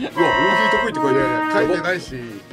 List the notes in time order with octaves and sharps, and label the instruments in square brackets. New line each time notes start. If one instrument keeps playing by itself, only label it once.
[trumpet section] C5 C#5 E5 A#5 B5
D#4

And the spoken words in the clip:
うわ大喜利得意って書いてる。いやいや書いてないし